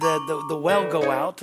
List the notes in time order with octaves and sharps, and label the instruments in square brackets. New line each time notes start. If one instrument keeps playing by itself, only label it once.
[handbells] A#5 C#6 D6
[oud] D#3 E3 B3 [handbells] A4 D5
[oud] D#4 C5 C#5